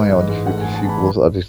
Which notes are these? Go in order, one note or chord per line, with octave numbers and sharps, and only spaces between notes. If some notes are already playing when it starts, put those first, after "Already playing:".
Already playing: G#2 B4
E3
D#5
G#2
A3 F#5
G#2 G#5
A5
E3 B5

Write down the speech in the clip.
man ja auch nicht wirklich viel großartig